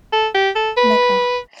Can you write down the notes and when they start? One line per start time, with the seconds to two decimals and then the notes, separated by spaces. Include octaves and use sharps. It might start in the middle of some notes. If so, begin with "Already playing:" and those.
0.12 A4
0.35 G4
0.56 A4
0.77 B4